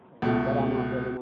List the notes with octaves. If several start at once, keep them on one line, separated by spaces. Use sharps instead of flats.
C#2 B2 A3